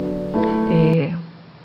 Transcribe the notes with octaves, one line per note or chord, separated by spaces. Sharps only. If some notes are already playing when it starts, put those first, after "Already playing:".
Already playing: D3 F#3 B3 D4 A4
A3 E4 B4 E5